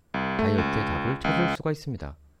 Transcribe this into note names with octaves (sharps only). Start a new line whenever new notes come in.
C2
A3
C#2
C#2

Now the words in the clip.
다이어트의 답을 찾을 수가 있습니다.